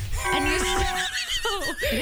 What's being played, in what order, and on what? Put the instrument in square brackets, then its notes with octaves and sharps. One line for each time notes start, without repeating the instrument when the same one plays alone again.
[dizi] F#4 [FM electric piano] G5 B5 C#6
[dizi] F#5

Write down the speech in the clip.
En ég